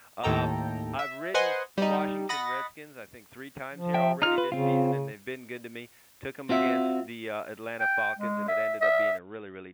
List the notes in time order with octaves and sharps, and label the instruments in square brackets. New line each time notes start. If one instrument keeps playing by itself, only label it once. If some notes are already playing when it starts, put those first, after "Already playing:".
[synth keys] D#2 A2 A4 G5 A#5
E5
B4 C5 D#5 F#5 G#5 C6
G3 D#4
D#5 F#5 B5 A6 A#6
[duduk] F3
[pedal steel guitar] E5 G5
[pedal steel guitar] D#4 F6 [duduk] F4
[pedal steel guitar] B4
[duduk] C#3 [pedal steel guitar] C4 F4
[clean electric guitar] C4 F4 F#4 E5
[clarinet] G5
G#3
E5
E5